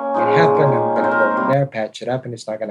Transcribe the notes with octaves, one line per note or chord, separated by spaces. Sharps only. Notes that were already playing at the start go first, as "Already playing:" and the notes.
Already playing: A#3 C#4
A#2 F3 G#3 D#4
D#3 A#3 C#4
F3 C4 D#4 A#4
C5
A#4
C3 G3 A#3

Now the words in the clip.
it happened i'm going to go in there patch it up and it's not going